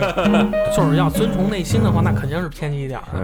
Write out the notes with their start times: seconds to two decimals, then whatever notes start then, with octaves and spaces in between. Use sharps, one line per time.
0.25 G3 G#3 F#4 A#4
0.53 D#5
0.78 D#3 C#4
1.15 D3 G3 C#5
1.70 G2 B2 D3 G#3